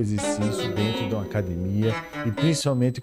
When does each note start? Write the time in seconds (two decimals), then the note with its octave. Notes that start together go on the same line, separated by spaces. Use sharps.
0.18 C#4
0.23 G#3 D4 G#4
0.40 G3 C4 G4
0.52 F#4
0.58 F3 B3 F4
0.76 F#3 A#3 A#4
0.94 C4 C5
1.82 D#3
1.90 E3
2.13 D3
2.37 D#3 C#4 C#5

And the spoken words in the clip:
exercício dentro de uma academia e principalmente